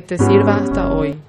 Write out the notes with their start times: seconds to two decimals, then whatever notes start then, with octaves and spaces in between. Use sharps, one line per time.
0.19 G#2 G3 B3 C#4
0.71 F#1 C#4